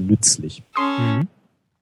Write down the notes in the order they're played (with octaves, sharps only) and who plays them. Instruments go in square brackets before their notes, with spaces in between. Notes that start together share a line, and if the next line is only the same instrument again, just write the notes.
[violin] C#4 A4 [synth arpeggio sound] C6 D#6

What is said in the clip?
nützlich. Mhm.